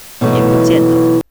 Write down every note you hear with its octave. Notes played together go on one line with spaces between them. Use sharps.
B2 E3 F#3 A3 D#4